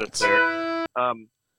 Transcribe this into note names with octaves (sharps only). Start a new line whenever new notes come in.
E4 B4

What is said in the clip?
Right. us there. Um